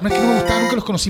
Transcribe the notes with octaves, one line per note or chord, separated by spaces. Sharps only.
F3 G4 F#5
B5 A#6 C7